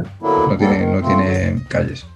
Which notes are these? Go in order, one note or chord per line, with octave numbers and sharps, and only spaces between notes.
D3 F#3 A#3 B3 D4 E4
F#3 G3 A#3 B3 G4 A4
D#3
F3 A3 C4
D3 F#3